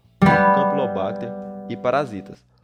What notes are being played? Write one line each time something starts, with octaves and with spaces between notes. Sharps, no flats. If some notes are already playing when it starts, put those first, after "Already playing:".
G3 B3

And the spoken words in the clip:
o Campylobacter e parasitas,